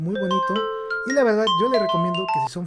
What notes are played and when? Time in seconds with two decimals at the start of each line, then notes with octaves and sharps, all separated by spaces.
0.15 C5
0.31 C6
0.43 G6
0.56 A4
0.90 F6
1.10 A#6
1.47 C6
1.74 E5
1.89 C6
2.15 F7
2.29 A5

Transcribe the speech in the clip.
muy bonito y la verdad, yo les recomiendo que si son